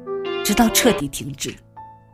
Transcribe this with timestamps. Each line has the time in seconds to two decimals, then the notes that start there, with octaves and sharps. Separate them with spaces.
0.06 G4
0.26 F4
0.68 G3
0.83 F4 G#4